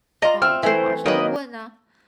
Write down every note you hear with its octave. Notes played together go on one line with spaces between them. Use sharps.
F4 D5 D#5 A#5
C4 E5 F6
E3 A3 E4 C5
D#3 F#3 A#3 B4 D#5